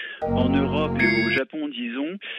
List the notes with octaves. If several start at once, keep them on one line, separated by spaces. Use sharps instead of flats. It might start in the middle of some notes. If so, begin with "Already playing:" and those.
F#1 A#3 A#4 D#5 G5
G#3 E4 F4 G#6 C7 C#7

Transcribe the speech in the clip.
en Europe et au Japon, disons,